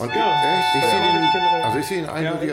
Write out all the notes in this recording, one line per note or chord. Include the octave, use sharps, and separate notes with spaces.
F#5 A5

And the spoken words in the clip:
und Ja, ich, echt, ich das sehe ich den, also ich sehe ihn eindeutig ich-